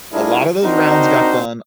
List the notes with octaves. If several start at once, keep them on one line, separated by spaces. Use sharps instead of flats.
G3 D4 E4 F4 G#4 A#4
C4 D4 D#4 F#4 A#4 C5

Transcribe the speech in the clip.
a lot of those rounds got done.